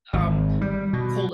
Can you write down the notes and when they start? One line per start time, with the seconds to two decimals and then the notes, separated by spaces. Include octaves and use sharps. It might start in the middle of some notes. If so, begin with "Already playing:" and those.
0.13 G#1
0.61 G3
0.93 B2